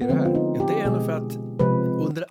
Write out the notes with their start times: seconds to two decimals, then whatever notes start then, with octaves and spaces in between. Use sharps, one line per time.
0.01 B3
0.09 D3 F3 G#3 C4
0.25 F4
0.35 D#4
0.60 G4
0.85 B2 G#3 G#4
1.59 C3 F3 G#3 B4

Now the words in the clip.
i det här? Ja, det är nog för att under